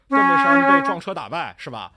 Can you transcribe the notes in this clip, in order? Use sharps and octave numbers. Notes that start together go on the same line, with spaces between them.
C#4